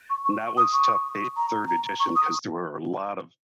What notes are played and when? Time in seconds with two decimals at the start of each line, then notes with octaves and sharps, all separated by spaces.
0.10 C#6
0.25 C#6
0.57 D#6
0.73 C#6
1.37 A#5
1.68 A#5
2.00 C#6
2.16 D#6